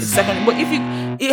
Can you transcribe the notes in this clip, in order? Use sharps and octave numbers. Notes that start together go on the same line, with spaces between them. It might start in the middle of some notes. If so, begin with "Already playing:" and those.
B2 F5